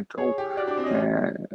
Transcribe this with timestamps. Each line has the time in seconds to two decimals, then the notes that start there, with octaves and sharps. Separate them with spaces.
0.18 G#4 C#5
0.38 G4
0.57 F#4 D5
0.67 D4
0.71 D5
0.77 C4
0.84 C#4 D#5